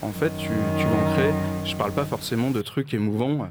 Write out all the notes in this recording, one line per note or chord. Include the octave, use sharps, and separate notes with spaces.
F#2 D#3